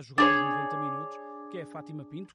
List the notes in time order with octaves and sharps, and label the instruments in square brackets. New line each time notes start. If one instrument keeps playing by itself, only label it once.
[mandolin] D4 G#4 C#5